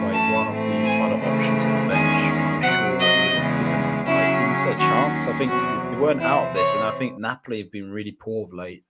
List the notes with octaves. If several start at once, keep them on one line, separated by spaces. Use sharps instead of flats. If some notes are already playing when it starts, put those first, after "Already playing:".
Already playing: F#2 E3 A3 C#4
A5
A2 E3 A3 C4
G#5
C#3 E3 A3 C4
E2 D#3 G#3 C#4 G#5
C3 F#3 C4 F#5
D#5
E2 C#3 E3 G#3
C#3 F#3 C#4 E4
D#2 D#3 F#3 C#4 F#4
E2 C3 F#3 F#4
C3 E3 C4 E4
C#5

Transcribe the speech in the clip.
by one of the other options on the bench, I'm sure it would have given like Inter a chance. I think Yeah. they weren't out of this, and I think Napoli have been really poor of late